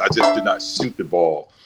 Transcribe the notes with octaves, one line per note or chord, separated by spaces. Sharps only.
D4 E5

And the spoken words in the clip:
I just did not shoot the ball